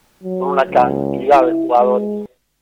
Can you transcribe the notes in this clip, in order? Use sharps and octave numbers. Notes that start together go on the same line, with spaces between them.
F#3
C#2
E4
G#3